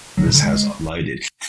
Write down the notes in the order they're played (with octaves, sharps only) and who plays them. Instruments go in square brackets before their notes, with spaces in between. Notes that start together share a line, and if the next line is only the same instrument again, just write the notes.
[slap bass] F#3
B2
D3
G#3